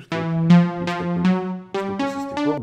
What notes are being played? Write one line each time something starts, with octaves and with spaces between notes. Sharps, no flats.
E3
F3
F3
F#3
G3
C#4
D4